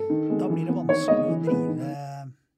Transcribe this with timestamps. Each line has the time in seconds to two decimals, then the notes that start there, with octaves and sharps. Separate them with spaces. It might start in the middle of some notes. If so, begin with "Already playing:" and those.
Already playing: A4
0.10 D#3
0.30 G#3 B3
0.50 E3
0.69 B3
0.88 D#3 C#5
1.08 G#3 B3 D#5
1.28 E3
1.47 G#3 B3 B4
1.68 D#3